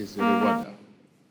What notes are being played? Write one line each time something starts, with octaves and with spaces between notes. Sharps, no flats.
A#3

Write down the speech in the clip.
is a rewarder.